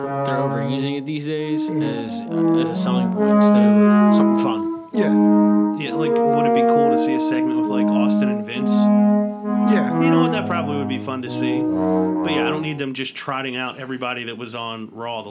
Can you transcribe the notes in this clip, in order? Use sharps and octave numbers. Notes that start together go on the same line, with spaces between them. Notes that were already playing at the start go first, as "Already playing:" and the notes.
Already playing: C#3 C#4
D#4
D#4
C#4
A#3
E3 G#3
A#3
F#3 G#3
A#3
G#3 C#4
G#4
F#4
G#4
F#4
E4
G#3 D#4
A#3 E4
G#4
F#4
F#4
D#4
G#3
G#3 B3
G#3 B3
E3
G#2
B2 D#4
F#2
F#2